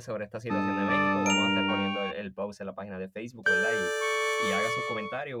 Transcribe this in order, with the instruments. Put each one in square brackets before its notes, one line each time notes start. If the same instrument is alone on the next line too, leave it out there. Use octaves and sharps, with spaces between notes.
[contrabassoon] G2 [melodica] A4 A5 D#6
[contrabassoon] G2 [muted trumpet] D5
[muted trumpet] A#4 [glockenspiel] D7 F7
[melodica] G5 C#6
[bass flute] A4 [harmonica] D5 [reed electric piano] G6
[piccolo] C#6